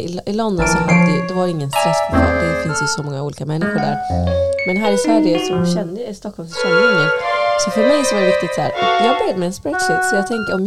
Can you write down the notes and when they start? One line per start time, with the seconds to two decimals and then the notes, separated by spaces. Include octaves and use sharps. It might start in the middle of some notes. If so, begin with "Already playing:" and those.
0.59 A#1 E3 A#4 A5 D7
0.88 F3 C#5 C7 D7
1.73 D5 E5 G#5 A#5
2.12 E2 A3 C4 G#4 C5 D5
2.69 A4 F6
3.62 G#3
3.78 F#5
4.10 F2
4.27 C#5
4.59 C#7
4.85 B4
5.04 D#4
5.35 F#4
5.53 F3
6.54 A4 B4 C#5 F6
7.21 D5 F5 C6
7.70 C5 D5 D#5 B5
8.75 F#4 A4 B4 F5 C#6
9.73 F#4
10.32 F6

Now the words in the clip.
I, i London så hade det var ingen stress för det finns ju så många olika människor där. Men här i Sverige så kände i Stockholm så kände jag ingen. Så för mig så var det viktigt så här, och jag började med en spreadsheet, så jag tänker om